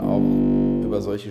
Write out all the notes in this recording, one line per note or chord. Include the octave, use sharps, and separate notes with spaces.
G1